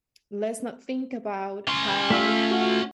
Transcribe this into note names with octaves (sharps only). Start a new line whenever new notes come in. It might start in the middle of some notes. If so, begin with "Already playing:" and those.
C#4 C6
A3 F4 E6 B6
F#4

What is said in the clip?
Let's not think about how